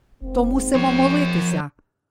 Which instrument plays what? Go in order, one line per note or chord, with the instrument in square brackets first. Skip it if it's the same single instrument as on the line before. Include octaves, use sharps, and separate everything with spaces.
[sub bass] F1 [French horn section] G#2 A#3 C4
[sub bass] F3 [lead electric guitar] A#4 C#5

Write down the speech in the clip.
то мусимо молитися.